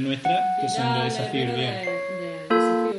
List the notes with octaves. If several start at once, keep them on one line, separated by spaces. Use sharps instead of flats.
F#5
C#5 C7
A#3 F4 A4 G6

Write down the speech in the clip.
nuestra, que son de Desafío Urbión. De, Desafío